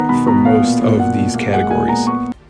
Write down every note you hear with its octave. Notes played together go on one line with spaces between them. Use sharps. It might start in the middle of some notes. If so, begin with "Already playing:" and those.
Already playing: D#3 B3 A#5
B2 B5
B2 A#5
B3 F5
A#2
A#2
B2 F#5
B2
A#3
G#3 F#5
A#2 G#5
B3 A#5
B3 C#6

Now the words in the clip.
for most of these categories.